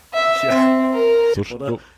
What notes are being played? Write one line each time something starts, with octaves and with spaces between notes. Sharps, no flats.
E5
C4
A#4